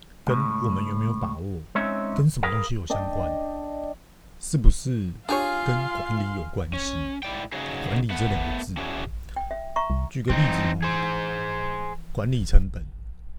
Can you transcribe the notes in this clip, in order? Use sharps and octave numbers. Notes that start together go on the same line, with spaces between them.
C#2 A2
G#3 C4 C#4 D#4 C#5 E5
G#4 A#4 B4 F5
D4 D#5 G5
D4 F4 G4 G#4 C#5 F5 G#5 C6
C#4
G#2 E4 D5 G5
C#3 F#3 D#4 F#4 G#4
A3 B3 F#5
C#4 D4 E4 F#4 G#4
G5
E5
E5 A#5 C#6
C2
E3 C4 D#4
G#4 C5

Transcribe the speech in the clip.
跟我们有没有把握，跟什么东西有相关，是不是跟管理有关系？管理这两个字，举个例子哈，管理成本、